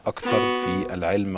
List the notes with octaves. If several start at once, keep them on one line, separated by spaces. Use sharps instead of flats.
B3 F#4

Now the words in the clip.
أكثر في العلم